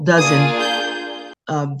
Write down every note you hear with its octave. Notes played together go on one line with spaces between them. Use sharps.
A#3 D4 F4 G#4 D#6
G6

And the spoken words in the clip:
dozen of